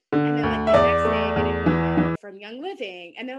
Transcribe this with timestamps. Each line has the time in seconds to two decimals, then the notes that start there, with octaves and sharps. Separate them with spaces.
0.12 D3
0.43 D2
0.67 E5
0.74 E2 D5
1.05 A3
1.36 E2
1.66 E3
1.97 E3